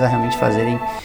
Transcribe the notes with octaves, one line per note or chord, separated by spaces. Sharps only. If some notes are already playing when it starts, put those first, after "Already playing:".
Already playing: E5 A5
B3 A4
A3